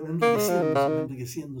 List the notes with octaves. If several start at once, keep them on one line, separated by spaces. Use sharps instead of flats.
A#3
G#3
F3
D#3
C#3
D#3